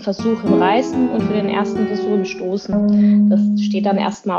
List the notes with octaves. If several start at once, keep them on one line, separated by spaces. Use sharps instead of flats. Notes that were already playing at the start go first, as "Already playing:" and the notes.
A#3
C4 E4 G#4
D#2 B3
G3 A3
G3 F#4
G#3